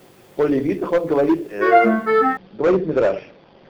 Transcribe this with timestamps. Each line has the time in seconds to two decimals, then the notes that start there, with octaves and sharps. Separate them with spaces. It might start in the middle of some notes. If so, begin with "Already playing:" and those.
1.60 F#4
1.72 F5
1.85 A3
2.06 A4
2.23 C4